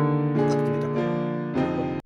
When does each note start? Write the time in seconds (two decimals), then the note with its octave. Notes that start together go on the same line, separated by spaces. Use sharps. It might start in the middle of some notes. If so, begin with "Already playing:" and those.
Already playing: D3 D#3 A#3 D#4 G4 A#4
0.35 A#2 G#3 D4 G#4
0.95 F3 A#3 D4
1.54 F2 C3 F3 C4 D#4